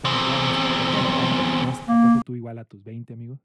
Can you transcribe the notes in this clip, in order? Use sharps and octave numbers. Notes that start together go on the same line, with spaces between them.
E2 C4
A#3